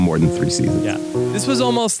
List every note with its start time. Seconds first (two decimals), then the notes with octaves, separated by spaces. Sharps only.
0.22 F3
0.68 D#4
1.14 B2
1.60 B2